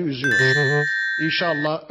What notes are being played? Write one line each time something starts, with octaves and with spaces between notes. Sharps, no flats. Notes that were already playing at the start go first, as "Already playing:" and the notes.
G6
A6
C3 A#6
D3
C3
D3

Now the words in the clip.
üzüyor. İnşallah